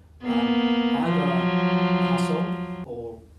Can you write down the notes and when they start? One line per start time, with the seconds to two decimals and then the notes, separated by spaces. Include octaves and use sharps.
0.23 A#3 B3
1.05 F3 F#3